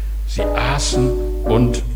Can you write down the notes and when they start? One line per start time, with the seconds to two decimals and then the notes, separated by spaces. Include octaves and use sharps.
0.38 D4 G#4 B4 D#5
0.92 D4 F#4 D5 F#5
1.44 A#3 D4 F#4 D5 F5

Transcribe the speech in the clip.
Sie aßen und